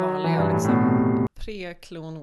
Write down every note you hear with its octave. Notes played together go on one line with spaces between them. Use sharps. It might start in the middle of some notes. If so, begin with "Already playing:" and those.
Already playing: F#3
E3
G2
A2
A2
B2
C3